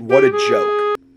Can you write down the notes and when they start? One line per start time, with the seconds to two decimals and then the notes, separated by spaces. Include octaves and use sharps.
0.09 G4
0.32 G#4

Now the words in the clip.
What a joke.